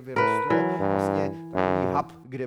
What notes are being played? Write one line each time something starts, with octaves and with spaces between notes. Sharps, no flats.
A2 A#4 B4
E3 F#3 A#4
G2
F#2